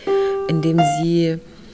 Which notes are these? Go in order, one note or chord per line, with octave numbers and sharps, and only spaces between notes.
G4
F5